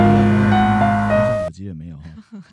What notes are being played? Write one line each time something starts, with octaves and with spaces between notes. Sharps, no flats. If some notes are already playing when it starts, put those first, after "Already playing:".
Already playing: G#1 G#2 F3 F5
F#5
F5
D#5